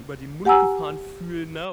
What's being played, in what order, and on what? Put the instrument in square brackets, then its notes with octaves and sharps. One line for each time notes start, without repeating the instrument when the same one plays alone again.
[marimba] G4 F#5 G#5 A#5 E6